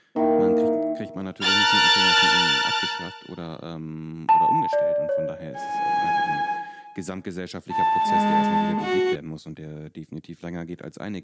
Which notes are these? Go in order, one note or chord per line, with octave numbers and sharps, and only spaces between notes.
D#3 A#3 E4
A#4 A5 F6 F#6 A6
A5
D5
C#5
G#5
A5
G#3
F#4